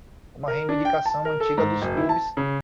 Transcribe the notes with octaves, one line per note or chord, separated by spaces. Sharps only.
A#4
D4
G5
A5
A#4
A4
G#2
F#1
E4
A5
C#3